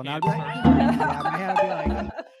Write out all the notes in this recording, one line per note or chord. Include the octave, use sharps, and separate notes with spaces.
D#3 A5
E2 D#3 A#3 C4 D4
D6
D5 G#5
C#2